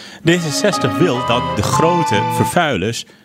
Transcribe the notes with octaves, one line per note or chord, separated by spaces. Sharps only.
C#4 D#5
B2 G#4
E2 C3 G#4 C5 D5 D#5 B5
C#2 D3 B4 A5 C6 D6
A#2 E3